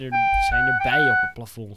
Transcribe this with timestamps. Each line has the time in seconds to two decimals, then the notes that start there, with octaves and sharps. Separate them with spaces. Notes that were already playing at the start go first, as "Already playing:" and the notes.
0.13 G5
0.52 F#5
0.80 G5
0.91 F#5